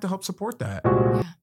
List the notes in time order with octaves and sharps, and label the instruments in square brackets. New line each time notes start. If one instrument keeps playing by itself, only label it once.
[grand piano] C2 A#2 G#3 C4 F#4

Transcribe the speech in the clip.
to help support that. Yeah.